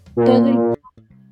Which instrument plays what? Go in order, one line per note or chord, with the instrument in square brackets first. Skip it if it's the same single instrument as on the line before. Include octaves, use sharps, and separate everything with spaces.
[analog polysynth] A#2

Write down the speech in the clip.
todo el